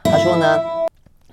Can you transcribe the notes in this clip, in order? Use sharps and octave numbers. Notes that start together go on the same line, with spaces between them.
E4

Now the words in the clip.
他说呢，